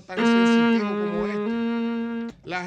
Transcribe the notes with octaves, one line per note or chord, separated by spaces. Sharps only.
A#3
G#3
A#3